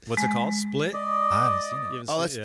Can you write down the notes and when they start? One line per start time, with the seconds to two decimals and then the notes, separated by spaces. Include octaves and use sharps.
0.17 G#3
0.93 D5 D#5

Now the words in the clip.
What's it called? Split. I haven't seen it. Haven't Oh, seen that's it?